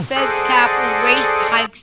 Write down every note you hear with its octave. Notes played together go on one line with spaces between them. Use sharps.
G#4 A4 C5 D5 D#5 F#5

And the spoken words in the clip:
the Fed's Kaplan rate hikes.